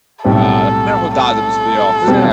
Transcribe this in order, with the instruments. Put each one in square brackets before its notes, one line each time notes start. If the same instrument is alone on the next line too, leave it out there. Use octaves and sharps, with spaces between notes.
[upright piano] B1 A2 G3 C4 [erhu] A4
[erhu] A4
[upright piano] B2 G3 C4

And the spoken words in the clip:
uh, da primeira rodada dos playoffs, primeira né?